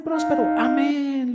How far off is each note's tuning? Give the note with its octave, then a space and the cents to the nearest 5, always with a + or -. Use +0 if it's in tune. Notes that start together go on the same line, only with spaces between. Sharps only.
D#4 +0 F5 +0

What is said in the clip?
próspero. Amén,